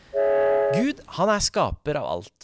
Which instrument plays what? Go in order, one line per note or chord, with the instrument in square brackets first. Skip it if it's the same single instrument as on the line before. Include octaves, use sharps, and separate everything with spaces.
[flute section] G#4 C#5 E5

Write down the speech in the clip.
Gud, han er skaper av alt.